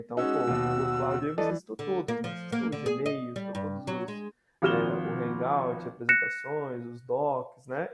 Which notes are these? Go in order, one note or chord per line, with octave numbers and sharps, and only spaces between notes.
G#3 C#4 D#4 F#4 E6
D#2 B2
E3 A4 D5 D#5
D3
A#3
F3
A#3
D3
G#4
D#5
G3
G2
F#3
G#3
G#1 F3 F#4 F6 E7 G7
F#6 A#6 C#7 E7